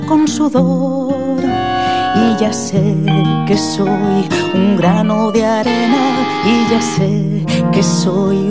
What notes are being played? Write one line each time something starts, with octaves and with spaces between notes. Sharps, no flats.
C2 A2 C#5 F#5
C#3
D#3 G5 C#6
C#4 F#5
C#4 F4 A4 A#5
F3 D4 E4
D5
A4 F5 A5
D#4 G4 G#4
F3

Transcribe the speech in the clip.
con sudor y ya sé que soy un grano de arena y ya sé que soy